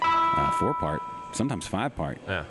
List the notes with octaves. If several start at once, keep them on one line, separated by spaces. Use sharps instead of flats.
B5 E6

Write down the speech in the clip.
Uh, four part, sometimes five part, Yeah.